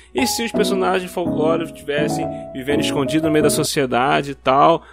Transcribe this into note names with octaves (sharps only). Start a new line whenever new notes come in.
G#5
F#3 B3 D#4 E5
C#3 G#3 B3 D#4 D#5
D#3 A3 C#4 E4 E5
F#5
E5
B2 A3 C#4 E4 E5
D#5
E5
B2 A3 D#4 D#5